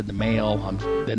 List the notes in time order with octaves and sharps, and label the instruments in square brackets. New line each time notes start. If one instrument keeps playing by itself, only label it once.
[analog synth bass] G#1 [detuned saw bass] D4
[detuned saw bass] A2
[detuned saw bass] G1 [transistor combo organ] C#4 G4 [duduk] A4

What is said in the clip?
in the mail. I'm, then